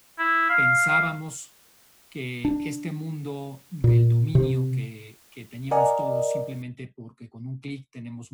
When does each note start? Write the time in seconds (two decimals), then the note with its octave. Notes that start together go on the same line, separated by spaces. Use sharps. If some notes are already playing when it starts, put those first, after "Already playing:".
0.19 E4
0.50 F5
0.88 F5
2.45 D4
3.84 A#2
4.35 C3
5.71 A#4 D5 D#5 F#5 G#5 A#5